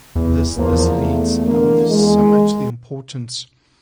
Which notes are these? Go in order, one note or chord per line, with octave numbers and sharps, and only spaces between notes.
E2
E2 F3 A#3
A3
D3 A#3
G#3